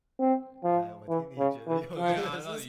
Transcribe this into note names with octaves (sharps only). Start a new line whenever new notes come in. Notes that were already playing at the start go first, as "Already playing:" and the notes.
C4
F3
E3
C#3
E3
F3